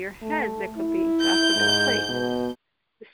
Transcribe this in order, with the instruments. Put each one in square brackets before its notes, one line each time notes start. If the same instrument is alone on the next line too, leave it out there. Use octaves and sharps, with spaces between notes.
[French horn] A3
E4
[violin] G6
[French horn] G#2
B2